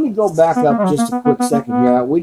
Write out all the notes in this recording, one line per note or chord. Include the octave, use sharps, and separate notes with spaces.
B3
A#3
G#3
F#3
A#3
B3
B3
B3
A#3
B3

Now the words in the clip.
me go back up just a quick second here. We